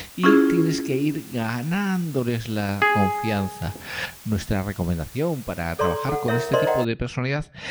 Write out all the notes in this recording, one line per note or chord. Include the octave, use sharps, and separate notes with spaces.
C#4 E4 F4 G#4
G#4
A4 C#5 D5 A#5 C6
A4 F#5
E4 A#4 C#5 E5
D#4 A#4 C5 D5 D#5 C6
D5 D#5 F#5 G5 A#5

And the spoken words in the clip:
y tienes que ir ganándoles la confianza. Nuestra recomendación para trabajar con este tipo de personalidad